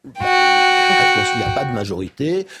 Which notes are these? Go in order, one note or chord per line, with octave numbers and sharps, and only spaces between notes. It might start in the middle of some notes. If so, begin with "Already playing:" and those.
F#4 G5